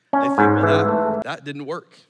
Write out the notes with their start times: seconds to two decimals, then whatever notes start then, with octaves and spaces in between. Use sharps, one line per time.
0.13 C#4
0.38 G#2
0.63 E3
0.89 A3